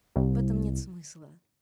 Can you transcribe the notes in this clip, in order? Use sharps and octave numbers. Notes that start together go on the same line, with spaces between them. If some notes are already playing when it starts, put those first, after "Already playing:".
C2